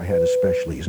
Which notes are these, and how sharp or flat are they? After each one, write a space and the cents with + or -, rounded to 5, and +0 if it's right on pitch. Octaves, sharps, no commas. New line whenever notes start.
B4 +30